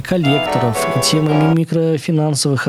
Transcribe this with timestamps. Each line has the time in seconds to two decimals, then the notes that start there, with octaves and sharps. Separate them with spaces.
0.24 F2 E3 B3 D#4 E5 F5
0.46 G2 F#3 A3 A4 D5 E5
0.75 E3 G#3 A3 B3 G4 C#5
1.28 D3 E3 F3 G3 C#4 A#4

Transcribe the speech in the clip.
коллекторов, и темами микрофинансовых